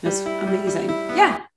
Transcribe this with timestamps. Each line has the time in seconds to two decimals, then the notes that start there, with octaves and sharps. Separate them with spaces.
0.06 G3
0.26 E4
0.47 G3
0.67 G3
0.89 E4
1.09 B3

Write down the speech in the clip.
That's amazing. Yeah.